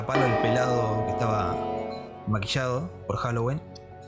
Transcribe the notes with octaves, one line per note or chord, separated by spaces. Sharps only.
C#3 F3 A3 B3 D#4 G4